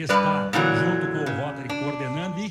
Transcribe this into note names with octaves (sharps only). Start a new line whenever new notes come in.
G2 G3 B4 D5
A#2 D3 E3 F#3
C#3
D4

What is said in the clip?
está junto com o Rotary coordenando e